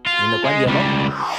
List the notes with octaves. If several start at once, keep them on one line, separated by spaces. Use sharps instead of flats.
F4
G#3
C#2 G3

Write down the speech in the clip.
您的观点喽。